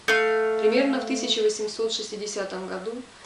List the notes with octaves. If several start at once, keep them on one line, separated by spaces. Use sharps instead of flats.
A3 F5